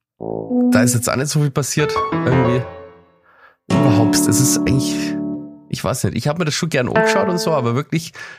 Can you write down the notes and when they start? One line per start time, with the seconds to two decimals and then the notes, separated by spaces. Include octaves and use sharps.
0.20 A1
0.50 B3
1.79 A4
1.96 C#6
2.12 E3
2.32 F2
2.45 C#5
3.70 D2 F#3
6.96 A3